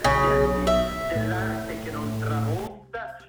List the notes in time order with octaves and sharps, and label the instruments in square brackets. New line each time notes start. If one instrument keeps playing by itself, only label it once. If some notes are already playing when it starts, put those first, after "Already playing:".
[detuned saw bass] B1 [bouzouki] C#3
[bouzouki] E5
[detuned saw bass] A2